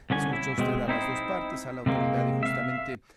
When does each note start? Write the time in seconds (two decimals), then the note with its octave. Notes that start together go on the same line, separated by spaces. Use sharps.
0.10 C2 D3 C#4 G#5
0.33 E4
0.58 B2 G#3 C4
0.88 C4 D#4 E4 C5
1.86 C3 G#3 A#3 C4
2.43 E5 F5